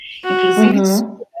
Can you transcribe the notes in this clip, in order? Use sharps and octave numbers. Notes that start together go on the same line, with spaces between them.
F#4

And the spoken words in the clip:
Inclusive, uhum.